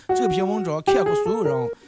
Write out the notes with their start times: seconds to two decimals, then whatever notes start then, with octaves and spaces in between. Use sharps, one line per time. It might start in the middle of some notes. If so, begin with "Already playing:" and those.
0.09 F#4
0.87 G4
1.06 G#4
1.26 A4
1.45 A#4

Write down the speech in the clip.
这篇文章看过所有人，